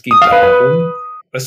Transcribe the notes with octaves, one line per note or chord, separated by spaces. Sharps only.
D#6
F5
B4
B4